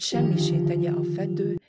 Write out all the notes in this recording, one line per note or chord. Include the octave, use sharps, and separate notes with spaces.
D3 D#3 F3 F4 G4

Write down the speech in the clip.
semmisé tegye a feddő